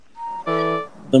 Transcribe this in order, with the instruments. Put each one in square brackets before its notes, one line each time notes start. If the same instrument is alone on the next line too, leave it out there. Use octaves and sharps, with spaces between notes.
[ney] A#5
[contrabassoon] E3 [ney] A4 [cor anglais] D5